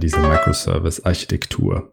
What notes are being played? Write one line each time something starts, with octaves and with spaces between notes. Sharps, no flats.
G4
C#5
E5